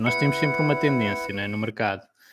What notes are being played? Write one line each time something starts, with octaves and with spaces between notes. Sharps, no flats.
E4 B4 F#5 C#7